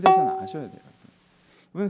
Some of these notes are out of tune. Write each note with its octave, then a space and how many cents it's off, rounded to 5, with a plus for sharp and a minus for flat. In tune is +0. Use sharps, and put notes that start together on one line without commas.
F#4 +45